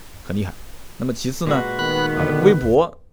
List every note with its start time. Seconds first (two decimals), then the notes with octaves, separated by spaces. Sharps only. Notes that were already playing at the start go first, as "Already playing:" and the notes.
1.47 A#2 G#3 F#4 B4
1.79 D#3 B3 B5 F#6
2.20 D3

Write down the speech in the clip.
很厉害。那么其次呢，啊，微博